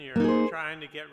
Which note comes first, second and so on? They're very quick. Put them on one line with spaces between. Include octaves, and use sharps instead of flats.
A#3 D#4 G#4 C5